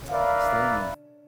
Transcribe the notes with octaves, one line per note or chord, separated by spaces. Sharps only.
A#4 B4 D5 E5 F5